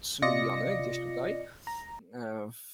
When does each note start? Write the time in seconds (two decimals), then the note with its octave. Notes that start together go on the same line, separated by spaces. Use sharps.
0.22 C3 F4 D5 D#5 A#6 C#7
1.67 A#5